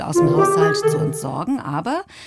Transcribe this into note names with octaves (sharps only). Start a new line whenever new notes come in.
E2 C3 D#3 F4
G4
G#4
C3 D#3 A4